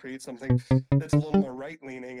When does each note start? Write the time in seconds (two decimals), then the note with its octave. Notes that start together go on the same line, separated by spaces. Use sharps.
0.50 B2
0.71 C3
0.92 C#3
1.13 D3
1.34 G3